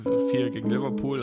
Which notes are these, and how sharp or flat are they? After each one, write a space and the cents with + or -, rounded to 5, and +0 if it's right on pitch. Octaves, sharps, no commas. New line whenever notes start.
C#4 +0 B4 +0
G#3 +0 D#4 +0 A4 +0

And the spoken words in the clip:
vier gegen Liverpool.